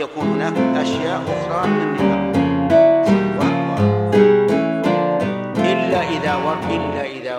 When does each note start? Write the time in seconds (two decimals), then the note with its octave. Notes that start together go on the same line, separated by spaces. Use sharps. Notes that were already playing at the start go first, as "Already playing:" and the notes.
0.20 E3 G#3 B3
0.55 B2 F#3 A3 C4 F4
0.91 D2 C3 E3
1.26 D#2 D3 F3
1.63 D#3 G#3 B3 D#4 F#4
1.98 D#2 D3 G3 A#3 C#4
2.33 F2 C#3 F3 A#3 C#4
2.70 D3 F#3 B3 E4
3.05 E2 B2 G3 A#3 D#4
3.40 C#3 F3 A#3 C#4
3.77 G#2 F3 G#3
4.12 B2 G3 B3 D#4 G#4
4.48 E3 A3 C#4
4.83 D3 F3 A#3 D4 F4
5.20 B2 G3 B3 D#4
5.55 C3 F3 A3 C4 F4
5.90 E2 B2 F#3
6.26 E2 B2 F#3
6.62 F2 C#3 F#3 A3 D4